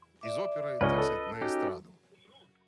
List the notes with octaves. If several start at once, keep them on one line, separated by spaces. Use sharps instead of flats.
D5 E5 D6
C#2 C#4 B4 D#5
A4
C#4 D#4 F#4 G4